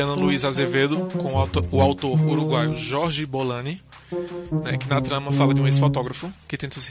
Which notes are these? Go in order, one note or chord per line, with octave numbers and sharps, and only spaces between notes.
F#3
F3
F#3
F3
F#2
F2
F#2
D#3
F3
F3
D#3
C3
C3
C#3